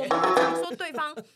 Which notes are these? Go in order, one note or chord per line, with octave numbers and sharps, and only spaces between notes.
E3
F#3
E3